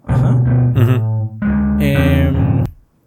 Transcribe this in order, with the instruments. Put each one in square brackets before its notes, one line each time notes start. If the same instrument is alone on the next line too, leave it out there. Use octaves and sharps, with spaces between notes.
[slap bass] B2 D3 G3 A#3
D2 B2 A3
A2
D2 G#3
E2 C4 D4
D#1 F2 G#2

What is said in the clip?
Ajá. Em,